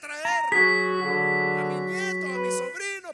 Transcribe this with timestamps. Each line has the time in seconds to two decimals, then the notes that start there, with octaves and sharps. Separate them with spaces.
0.25 A#5
0.52 F#3 F#4 G#4 B6
1.01 D3
2.33 B4